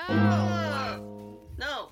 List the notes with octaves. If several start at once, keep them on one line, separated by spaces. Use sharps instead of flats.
G#2 A#3 E4